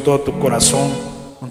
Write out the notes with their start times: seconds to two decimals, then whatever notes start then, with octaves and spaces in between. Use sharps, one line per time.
0.26 D3 F#3 A#3
0.66 B4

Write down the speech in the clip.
todo tu corazón, con